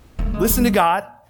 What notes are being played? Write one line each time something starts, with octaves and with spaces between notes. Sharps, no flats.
A3
G#3
G3